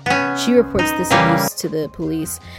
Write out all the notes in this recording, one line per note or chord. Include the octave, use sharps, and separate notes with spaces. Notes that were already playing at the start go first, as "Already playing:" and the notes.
B3 C#4
D#4
C#3 E3 G3 A#3 C#4